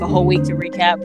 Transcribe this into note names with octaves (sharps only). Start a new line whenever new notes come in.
E2 D3 A3 D4